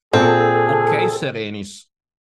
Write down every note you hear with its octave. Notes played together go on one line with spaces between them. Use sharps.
A#2 C4 G#4 A4